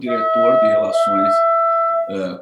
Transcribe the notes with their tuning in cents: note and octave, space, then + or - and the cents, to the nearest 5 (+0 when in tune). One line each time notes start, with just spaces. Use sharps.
E5 -35
E5 +15